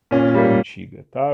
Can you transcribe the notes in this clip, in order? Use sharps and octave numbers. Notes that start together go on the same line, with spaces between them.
A#2 C#4
G3 A#3